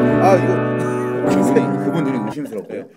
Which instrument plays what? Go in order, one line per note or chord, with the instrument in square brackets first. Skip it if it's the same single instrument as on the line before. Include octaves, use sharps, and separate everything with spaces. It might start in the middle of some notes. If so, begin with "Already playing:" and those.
Already playing: [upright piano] B2 A3 D4
C#3 G3 B3 D4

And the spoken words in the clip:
그분 아, 이거 그분 눈이 그분 눈이 의심스럽고요.